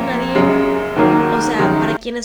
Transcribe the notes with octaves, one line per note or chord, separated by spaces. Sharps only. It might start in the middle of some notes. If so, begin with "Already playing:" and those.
Already playing: A#1 A#2 A#3
F#2 C#3 G#3
D#2 D#3 F#3 A#3
F#2 D#3 G#3